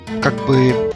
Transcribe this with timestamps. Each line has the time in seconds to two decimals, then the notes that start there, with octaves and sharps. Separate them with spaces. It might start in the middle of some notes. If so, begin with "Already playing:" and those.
0.07 A3
0.22 G3
0.38 G3
0.53 G3
0.69 A3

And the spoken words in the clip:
как бы